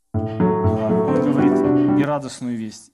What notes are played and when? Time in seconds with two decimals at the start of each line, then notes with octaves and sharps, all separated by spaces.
0.14 A2
0.40 F#3 A3
0.64 A2
0.89 F#3 A3
1.08 C4
1.14 D3 B3
1.27 B3
1.38 G3 D4 F#4
1.51 E4 G4
1.63 C3 D4 F#4
1.88 G3